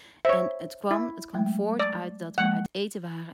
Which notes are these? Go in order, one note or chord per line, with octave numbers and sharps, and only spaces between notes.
C5 C#5 E5
E4
F#3 G#3 A3
D5
F3 G#3 A#3 F#5